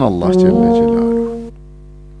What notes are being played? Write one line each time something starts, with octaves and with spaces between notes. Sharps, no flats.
F#3
A#3